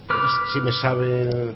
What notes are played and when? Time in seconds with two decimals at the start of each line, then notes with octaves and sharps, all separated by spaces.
0.10 B4 D6 F6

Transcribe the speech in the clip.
si me sabe